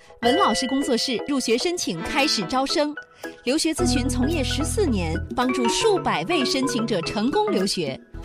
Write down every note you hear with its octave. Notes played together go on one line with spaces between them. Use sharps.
C5 F5 G6 B6 F#7
A3 E4
E1 B3
F#4
A#5
D3
F#4
D3
G#4
G#3